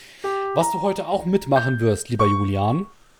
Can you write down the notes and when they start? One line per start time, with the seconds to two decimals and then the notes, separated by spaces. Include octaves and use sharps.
0.24 G4
0.60 A#5
1.56 G6
2.19 C#6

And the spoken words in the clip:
Was du heute auch mitmachen wirst, lieber Julian,